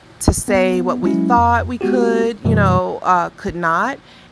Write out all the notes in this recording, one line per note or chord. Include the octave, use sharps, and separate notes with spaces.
B3
F#3 G#3 C#4 E4
F2
G#3 B3 F#4 G4
F#2 B2 E3 G3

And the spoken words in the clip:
to say what we thought we could, you know, uh, could not